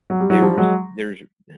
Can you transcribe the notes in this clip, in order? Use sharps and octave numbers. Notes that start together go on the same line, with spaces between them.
F#3
G3
E3 F#3
F3 G3
F#3 G#3